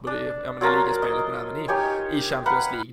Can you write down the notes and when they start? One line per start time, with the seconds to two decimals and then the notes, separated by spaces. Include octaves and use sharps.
0.07 D4
0.61 F#3 F4 A#4 A5
1.02 D#5
1.68 D#4 G4 C#5 G#5
2.46 B4 F5 F#5 A#5